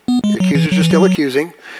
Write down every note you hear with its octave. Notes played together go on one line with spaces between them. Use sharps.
B3
G#3
F#3
E3
F#3
E3
F#3